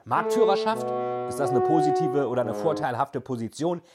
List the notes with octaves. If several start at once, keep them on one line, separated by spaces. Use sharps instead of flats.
A3
B2
F#4
G#2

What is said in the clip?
Marktführerschaft, ist das eine positive oder eine vorteilhafte Position?